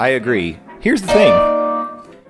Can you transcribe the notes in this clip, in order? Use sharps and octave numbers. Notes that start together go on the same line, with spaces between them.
A#3 D#4 D5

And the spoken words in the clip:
I agree. Here's the thing.